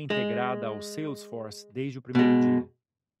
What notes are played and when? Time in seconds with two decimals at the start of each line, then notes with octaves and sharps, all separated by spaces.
0.10 G#3
2.15 B2 G#3